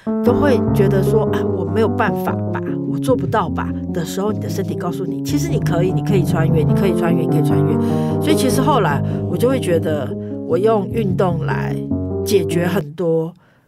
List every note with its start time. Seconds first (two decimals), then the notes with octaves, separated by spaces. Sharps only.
0.07 A3
0.26 G2
0.47 A3
0.67 C#2
0.87 G#3
1.07 G#3
1.27 G2
1.48 G2
1.67 G2
1.87 B3
2.08 F#3
2.28 G#2
2.47 F3
2.68 C#3
2.88 C#3
3.08 F1
3.28 F1
3.48 F2
3.68 C#4
3.88 F#3
4.08 C#4
4.28 G#2
4.48 E3
4.69 G3
4.89 C#3
5.08 C#3
5.28 D2
5.49 G#1
5.69 D3
5.89 D3
6.09 F#1
6.29 F#1
6.49 E2
6.69 A3
6.89 F3
7.09 C3
7.29 D3
7.50 G2
7.69 A#3
7.89 D#3
8.09 G2
8.29 G#3
8.50 G#1
8.70 G#1
8.90 G#2
9.10 G2
9.30 D#3
9.50 G2
9.71 G#2
9.89 G#2
10.11 G#3
10.31 C#4
10.50 B2
10.71 G#3
10.91 C#2
11.10 C#2
11.31 C#2
11.51 G#3
11.70 C#3
11.91 F#2
12.10 G3
12.31 G2
12.51 E3